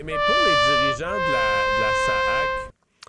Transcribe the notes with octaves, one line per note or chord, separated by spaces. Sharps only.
D5
C5